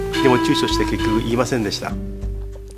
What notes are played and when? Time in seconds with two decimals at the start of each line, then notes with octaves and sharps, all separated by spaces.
0.14 E4
0.98 E4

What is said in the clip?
でも躊躇して結局言いませんでした